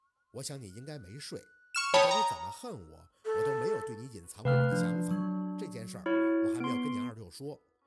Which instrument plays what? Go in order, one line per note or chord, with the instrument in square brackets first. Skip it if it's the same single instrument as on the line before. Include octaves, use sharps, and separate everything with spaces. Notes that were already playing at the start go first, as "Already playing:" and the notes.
[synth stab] C#6 F6 E7
C#5 G5 A5 B5 D#6
A#5
[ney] A4
[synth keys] C3 A3 [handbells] B4 F5 F6
[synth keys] F3 [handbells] D4
[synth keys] F#3
[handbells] E4 C#5 [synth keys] F#4
[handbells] B3 C6 [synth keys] D7